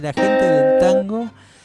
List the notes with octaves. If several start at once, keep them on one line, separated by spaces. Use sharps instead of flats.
C4 D#4